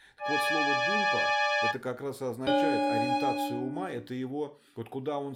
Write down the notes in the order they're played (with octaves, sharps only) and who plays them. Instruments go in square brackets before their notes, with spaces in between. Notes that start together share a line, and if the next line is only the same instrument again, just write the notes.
[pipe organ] D5 G#5
[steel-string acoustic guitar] D4 [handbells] C#5 [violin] G#5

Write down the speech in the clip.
Так вот, слово «дунпа» это как раз означает ориентацию ума, это его, вот куда он